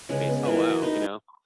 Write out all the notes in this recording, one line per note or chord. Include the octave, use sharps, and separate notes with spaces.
C#3 G#3 G#4 B4
B3
E3 A#3 F4 B4
F#4 G#5
D#4 B4